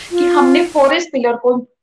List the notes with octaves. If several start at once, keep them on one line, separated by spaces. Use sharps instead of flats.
F4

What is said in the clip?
कि हमने फॉरेस्ट पिलर को